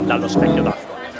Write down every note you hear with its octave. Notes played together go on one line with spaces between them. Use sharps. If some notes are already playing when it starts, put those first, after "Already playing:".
Already playing: G2 D#3 F#3
D2 C#3 E3 G#3 B3